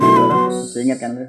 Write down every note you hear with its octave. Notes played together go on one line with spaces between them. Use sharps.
B2 F#3 A3 E4 C6
B5
F#3 B3 F#4 C6